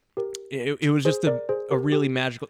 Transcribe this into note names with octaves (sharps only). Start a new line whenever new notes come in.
G4 A#4
G#4 C5
A#4 D5
G#4 C5
G4 A#4
G4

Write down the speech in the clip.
it, it was just the a really magical.